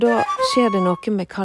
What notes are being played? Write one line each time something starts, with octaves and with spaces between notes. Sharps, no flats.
D5
G#5
D6
C5
C#6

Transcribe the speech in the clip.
da, skjer det noe med hva